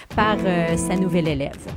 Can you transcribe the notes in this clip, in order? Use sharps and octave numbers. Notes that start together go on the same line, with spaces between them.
F3 A3 B3 C4 E4